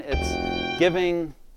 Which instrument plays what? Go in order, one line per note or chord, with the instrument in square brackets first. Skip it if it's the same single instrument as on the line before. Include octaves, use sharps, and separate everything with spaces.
[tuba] F1 [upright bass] D2 [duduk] F#4 [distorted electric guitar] G5